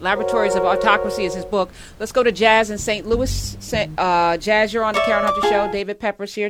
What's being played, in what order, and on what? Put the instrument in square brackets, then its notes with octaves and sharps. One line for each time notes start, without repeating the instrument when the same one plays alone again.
[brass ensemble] F#4 A#4 C5 C#5
[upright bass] D3
G#1 C4
F#1
G2
D#3 D#4
[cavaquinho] C#5 D5 E5
D6
F4 G#4 G#5 A5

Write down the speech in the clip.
Laboratories of Autocracy is his book. Let's go to Jazz in St. Louis. Uh, Jazz, you're on the Karen Hunter Show. David Pepper's here.